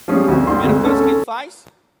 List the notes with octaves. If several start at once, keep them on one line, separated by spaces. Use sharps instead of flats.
F3 G3 G#3 C#4 G#4
D2 F#4
G2 C6
D2 G#3
C#4 A4